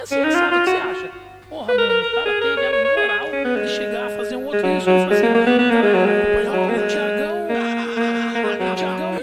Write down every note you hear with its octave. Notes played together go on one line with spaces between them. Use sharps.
C#4
D#4
F4
F4
F#4
B4
A#4
A#4
A#4
A#4
G#4
A#4
C#5
C#5
C#5
G#4
G#4
C#4
B3
G#3
G#3
F#3
F#3
G#3
A#3
A#3
B3
B3
A#3
G#3
F#3
G#3
F#3
A#3
G#3
A#3
A#3
A#3
G#3
F#3
F#3